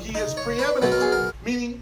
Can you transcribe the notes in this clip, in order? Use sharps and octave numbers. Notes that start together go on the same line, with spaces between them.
D#4
C#5
B4
B1 B2 F#3 B4
A#4
G#4
A#4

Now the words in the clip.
he is preeminent, meaning